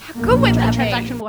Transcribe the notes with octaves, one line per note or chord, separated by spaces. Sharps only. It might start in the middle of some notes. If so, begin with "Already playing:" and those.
A#1 A#3